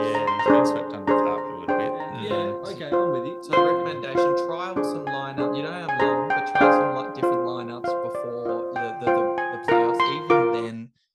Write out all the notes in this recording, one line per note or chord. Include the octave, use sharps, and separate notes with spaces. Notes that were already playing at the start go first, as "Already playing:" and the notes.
Already playing: D4 G#4 C5
A#5
C6
A#5
D4 G#4 C5
D4 G#4 C5 A#5
A#5
D4 G#4 C5 G5
A#5
F4 C5
F4 C5
F4 C5 C6
F4 C5
D4 G#4 C5 D6
G#5
D4 G#4 C5
G#5
D4 G#4 C5 A#5
G5
G5
D4 G#4 C5 F5
F4 C5
F4 C5 F5
D5
F4 C5 D#5
G5
F4 C5 G5
G#5
F4 A#4 A#5
C6
F4 A#4 D6